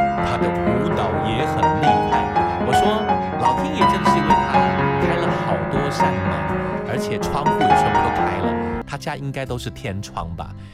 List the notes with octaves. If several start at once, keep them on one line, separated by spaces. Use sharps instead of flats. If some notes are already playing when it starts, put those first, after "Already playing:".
Already playing: C#2 F5
F2
F3
G#3
F1
D#3
D#3
D#3 A#5
F#5
G#3 G#5
D#2 A#5
F2 G#5
G#3
F#5
G#3
F#2 G#5
D#3
A#5
F#2
C#2 B5
C#2 B5
C#2 A#5
F#2 G#5
C#3
F3
G#1
G#1
G#1
F#2 A#5
G#1
F#3
G#3
G#3
F2
G#3 A#5
F#5
D#2 G#5
D#3 A#5
F2
A#3